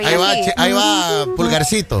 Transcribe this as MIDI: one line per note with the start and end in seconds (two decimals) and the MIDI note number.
0.09 0.26 66
0.27 0.53 77
0.57 0.80 59
0.83 1.00 63
1.09 1.25 68
1.25 1.35 66
1.39 1.53 58
1.56 1.66 78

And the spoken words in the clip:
Y Ahí va, así. Ahí va Pulgarcito.